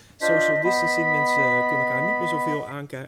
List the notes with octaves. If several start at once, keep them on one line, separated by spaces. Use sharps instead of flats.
D4 F4 C5 D#5 B6
B3 D#5 B5